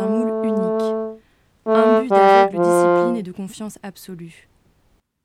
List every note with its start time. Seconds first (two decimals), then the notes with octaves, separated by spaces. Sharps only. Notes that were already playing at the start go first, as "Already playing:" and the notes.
Already playing: A3
1.67 A3
2.11 G3
2.55 F3